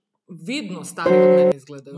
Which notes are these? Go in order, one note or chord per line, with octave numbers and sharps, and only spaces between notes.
F#3 D4 C5